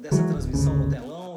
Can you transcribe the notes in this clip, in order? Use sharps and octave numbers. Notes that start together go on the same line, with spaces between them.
D#3 E3 F#3 G#3
D1
G1 D2 C#3